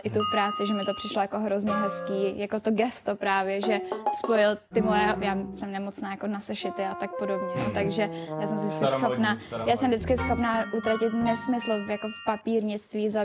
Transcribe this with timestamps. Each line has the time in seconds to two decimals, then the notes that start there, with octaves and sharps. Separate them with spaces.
0.20 D#6
0.82 F#7
1.67 F3 C#4 D5
3.63 F#3
3.92 A3
4.06 G#5
4.24 C#5
4.35 G#3
4.74 C#2 F#3 G3
6.62 F4
7.13 C5
7.73 E3
8.27 D#3
9.98 F#1 E2 F#3
10.18 C4 A#4 D6 F6 C#7
10.54 G3 G#3 F6 A#6
10.84 C#6 F#6
11.21 G#1 A#5
11.61 A#6 D#7 F7